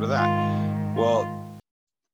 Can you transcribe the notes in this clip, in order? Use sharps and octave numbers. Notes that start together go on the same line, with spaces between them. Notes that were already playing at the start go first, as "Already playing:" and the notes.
Already playing: G#2 D#3
F4
F4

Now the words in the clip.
to that. Well,